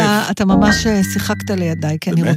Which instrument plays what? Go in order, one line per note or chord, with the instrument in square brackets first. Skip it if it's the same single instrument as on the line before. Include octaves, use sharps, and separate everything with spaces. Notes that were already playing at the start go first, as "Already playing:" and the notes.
[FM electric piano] A1 E2 [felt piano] A#3 C#4
[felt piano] G6 A#6
[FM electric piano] G2 B6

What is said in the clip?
אתה, אתה ממש אה, שיחקת לידיי, כי אני באמת?